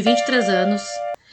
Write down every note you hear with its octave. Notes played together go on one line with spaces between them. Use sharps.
D5 F5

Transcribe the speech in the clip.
23 anos,